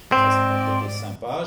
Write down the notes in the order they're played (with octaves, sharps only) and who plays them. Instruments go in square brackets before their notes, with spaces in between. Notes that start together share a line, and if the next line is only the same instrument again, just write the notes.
[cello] G#2 D5 [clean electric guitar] C4